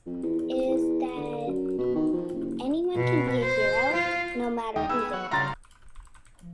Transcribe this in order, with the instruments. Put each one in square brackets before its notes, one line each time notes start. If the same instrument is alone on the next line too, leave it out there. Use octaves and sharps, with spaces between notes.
[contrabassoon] F2
E2
E2
E2
D3
F#2
B2
D#3
F3
F#1
[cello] B2
C5
F4
[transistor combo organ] D#2 G3 D#4 [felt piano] G5
[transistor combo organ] B3 G#4 [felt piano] E6
[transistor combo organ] F#3 C#5 F#5
[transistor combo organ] C#3 G3 F4 [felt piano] A#5 C6 A6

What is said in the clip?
is that anyone can be a hero no matter who they are.